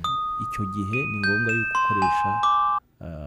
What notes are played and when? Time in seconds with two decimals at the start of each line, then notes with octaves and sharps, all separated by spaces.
0.04 D#6
0.93 D#7
1.24 G6
1.49 E7
1.75 C6
2.02 G#5
2.43 D6